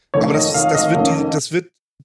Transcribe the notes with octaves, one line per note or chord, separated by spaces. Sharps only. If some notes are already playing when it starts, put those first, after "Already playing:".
F2 D#3 A3 C#5
D#5
F5
D#5
F2 D#3 A#3 C#4